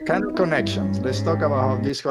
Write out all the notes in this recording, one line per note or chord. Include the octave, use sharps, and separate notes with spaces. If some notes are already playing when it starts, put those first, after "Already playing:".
Already playing: D#4
B3
E4
G2 G3
C#4
G#2 C#4
G4
G#2 B3